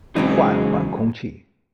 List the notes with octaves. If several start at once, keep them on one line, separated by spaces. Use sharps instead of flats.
C#3 E3 F#3 G#3 C4 D#4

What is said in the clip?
换换空气。